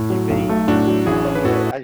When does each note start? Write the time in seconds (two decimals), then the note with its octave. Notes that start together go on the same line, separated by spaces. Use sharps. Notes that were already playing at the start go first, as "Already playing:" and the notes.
Already playing: A2
0.10 F#3
0.30 B1
0.49 A3
0.68 A2 D4 F#4
0.87 F#3
1.06 A1 E4 G#4
1.25 C#4
1.35 B4
1.45 A2 F#4 A4